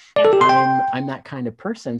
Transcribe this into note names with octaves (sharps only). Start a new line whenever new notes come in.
D5
A4
G4
C6
G5